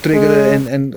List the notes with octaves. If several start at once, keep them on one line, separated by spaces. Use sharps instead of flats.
G#3